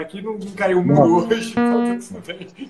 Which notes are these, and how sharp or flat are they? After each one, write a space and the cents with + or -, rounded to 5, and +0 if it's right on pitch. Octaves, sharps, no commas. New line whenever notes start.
A#3 -30
A#3 +40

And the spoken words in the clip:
Aqui não, não caiu o mundo não. hoje, então tá tudo bem.